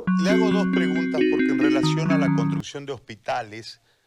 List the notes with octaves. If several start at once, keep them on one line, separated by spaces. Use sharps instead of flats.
F#3
C4 F#4
F#3
C4 F#4
C4
D#4 F#4
C4
D#4 F#4
D#3
F#3 C#4
D#3